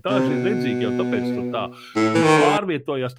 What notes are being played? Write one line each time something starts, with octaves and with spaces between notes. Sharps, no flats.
C3
B2
A2
E3
D#3
D3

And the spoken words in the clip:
daži ir redzīgi, jau tāpēc tur tā, viņi pārvietojās